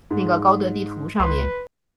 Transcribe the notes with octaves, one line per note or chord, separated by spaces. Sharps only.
G#2
C#2 B4 C6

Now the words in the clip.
那个高德地图上面，